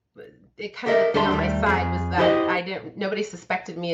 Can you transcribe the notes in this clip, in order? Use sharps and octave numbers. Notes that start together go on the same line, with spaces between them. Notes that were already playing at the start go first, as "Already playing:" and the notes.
G4 A4 A#4 D#5 E5
D2 G3 D4 A5 A#5 C6
D#2 G3 A3
F2 G#4
E4 F#4 G4 C5 C#5 D#5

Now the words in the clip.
it kind of a thing on my side was that I didn't nobody suspected me